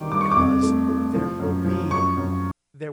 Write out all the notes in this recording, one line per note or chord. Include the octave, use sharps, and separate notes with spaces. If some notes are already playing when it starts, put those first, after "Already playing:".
Already playing: D#3 G3 D6
G2 D6
C#6
F2 D6
A3
A3
F3
F#2
F3
F#2 C#6
F#2